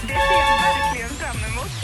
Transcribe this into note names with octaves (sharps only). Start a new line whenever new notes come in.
C#5 A5